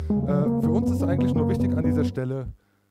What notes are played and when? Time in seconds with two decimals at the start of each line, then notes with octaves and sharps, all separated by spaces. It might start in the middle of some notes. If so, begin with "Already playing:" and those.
Already playing: D#2
0.10 G#3
0.16 C#3
0.23 G#3
0.28 F#3
0.40 C#3
0.46 A#3
0.63 F#2 A#3
0.82 B3
0.87 F#2
1.00 C#4
1.11 C#3
1.18 B3
1.35 F#2 A#3
1.59 F#2 B3
1.84 F#2 B3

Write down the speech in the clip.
Äh, für uns ist eigentlich nur wichtig an dieser Stelle